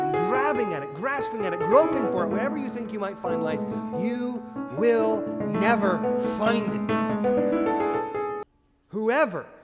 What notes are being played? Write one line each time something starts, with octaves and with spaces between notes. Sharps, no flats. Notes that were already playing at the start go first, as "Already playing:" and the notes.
Already playing: E4 F#4
G#4
G#4
G#4
A4
G#4
A4
G#4
E4
C#4
B3
G#3
A3
B3
A3
G#3
A3
B3
C#4
D4
E4
D4
A3
G#3
A3
G#3
A3
B3
A3
G#3
G#3
A3
G#3
B3
D4
E4
A4
G#4
A4
G#4